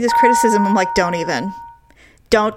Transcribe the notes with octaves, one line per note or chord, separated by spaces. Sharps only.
A#5 F#6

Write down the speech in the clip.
this criticism." I'm like, "Don't even." Don't